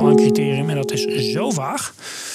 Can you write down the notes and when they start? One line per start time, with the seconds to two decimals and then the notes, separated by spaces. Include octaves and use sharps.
0.01 A3 F#4 G#4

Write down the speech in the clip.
aan criterium. En dat is zo vaag